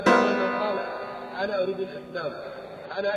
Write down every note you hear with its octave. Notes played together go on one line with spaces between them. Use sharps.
G3 B3 E4 A#4 C5